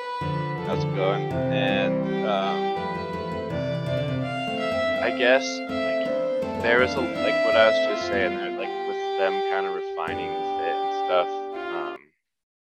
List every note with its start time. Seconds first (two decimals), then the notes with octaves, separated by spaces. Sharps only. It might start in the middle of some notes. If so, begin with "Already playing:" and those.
Already playing: B4
0.21 D3 F3
0.57 F3 A4
0.65 G3
0.72 D3 F3
0.94 G4
1.30 C3 E3 C4
1.67 E3 G3
2.03 G4
2.40 G4
2.77 F3 A3 B4
2.95 F3 A3
3.13 F3 A3
3.31 A3 C4
3.50 C3 E3 D5
3.86 C3 D5
3.97 D3
4.08 C3
4.23 F5
4.47 A3 C4
4.59 E5
4.72 C4
4.84 D4
4.95 A3 C4 F5
5.69 A3 C4 E5
6.05 B3 D4 C5
6.42 A3 C4 A4
6.54 B3
6.60 A3 C4
6.78 B3 D4 F5
6.97 C4 E4
7.15 B3 D4 E5
7.52 A3 C4
7.88 F4
8.01 C4
8.12 G3 B3
8.61 G4
10.07 B3 D4 G4
11.53 F4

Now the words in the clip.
how's it going? And um, I guess like there was a like what I was just saying there, like with them kind of refining the fit and stuff. Um,